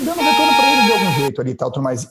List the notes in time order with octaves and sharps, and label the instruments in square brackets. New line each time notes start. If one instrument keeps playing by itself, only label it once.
[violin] A#4 G#5